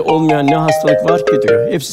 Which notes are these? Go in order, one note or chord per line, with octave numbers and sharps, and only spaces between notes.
G5 A#5
F5 G#5
F5 G#5
D#5 G5
C5 D#5
G#4 C5
G#4 C5
A#4 D5